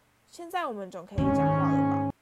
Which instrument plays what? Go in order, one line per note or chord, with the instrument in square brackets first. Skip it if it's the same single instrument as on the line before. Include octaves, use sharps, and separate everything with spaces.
[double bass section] G#2 C#4 [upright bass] D#3